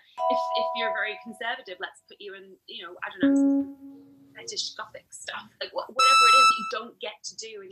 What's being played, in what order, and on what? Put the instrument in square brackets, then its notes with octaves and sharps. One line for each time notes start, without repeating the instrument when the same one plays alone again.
[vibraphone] E5 F#5 B5
[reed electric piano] C#4
[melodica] E6